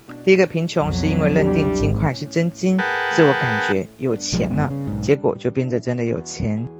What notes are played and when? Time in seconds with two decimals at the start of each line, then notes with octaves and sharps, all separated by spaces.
0.80 B1 F2 F#3
1.35 G3 D4 G4
1.77 G#1
2.79 G#4 A#4 B4 F#5 G5 A5
4.32 B1 F3 G#3
4.50 G1 F#2 G#3 B3
4.70 C#3
4.87 B1 G#2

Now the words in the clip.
第一个贫穷是因为认定金块是真金，自我感觉有钱了，结果就变得真的有钱。